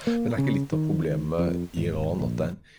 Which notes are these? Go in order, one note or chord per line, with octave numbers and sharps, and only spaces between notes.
A#3
C#3
D#3
F2
G#1
A#1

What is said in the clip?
Men er ikke litt av problemet i Iran at det er en